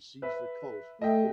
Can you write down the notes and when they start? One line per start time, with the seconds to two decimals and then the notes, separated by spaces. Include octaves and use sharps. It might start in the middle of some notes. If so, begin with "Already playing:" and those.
0.22 B4 E5
1.01 A3 D#5 E5 G5